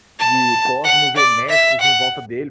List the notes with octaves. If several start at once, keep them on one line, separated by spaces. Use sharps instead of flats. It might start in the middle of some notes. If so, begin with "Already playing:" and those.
A5
F#5
D5
E5
F#5